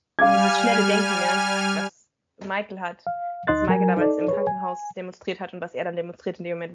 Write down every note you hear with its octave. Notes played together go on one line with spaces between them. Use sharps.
G3 F5 G#5 D6 F6 G#6
F5
D2 D#4 D#5 C6 F#6 A6
F#3 A#4 G#5
D#4 A4 D5
G#4 B4 C#5
G#5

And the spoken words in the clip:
dieses schnelle Denken, ne, was Michael hat, was Michael damals im Krankenhaus demonstriert hat und was er dann demonstriert in dem Moment,